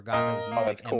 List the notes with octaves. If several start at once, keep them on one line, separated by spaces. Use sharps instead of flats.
A#2 A#4 D#5
A#3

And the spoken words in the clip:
got that was music Oh, that's and cool.